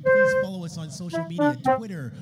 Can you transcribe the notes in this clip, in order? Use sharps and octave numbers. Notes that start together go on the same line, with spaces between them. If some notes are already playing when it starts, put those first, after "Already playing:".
C5
E4
D4
C4